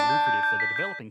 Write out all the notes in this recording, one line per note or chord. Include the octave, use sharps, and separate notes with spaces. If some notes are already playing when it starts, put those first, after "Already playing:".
Already playing: D4
G6
G6
G6
B6
G6